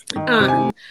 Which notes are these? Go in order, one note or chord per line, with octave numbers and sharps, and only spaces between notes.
D#3
C3
G#5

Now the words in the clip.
um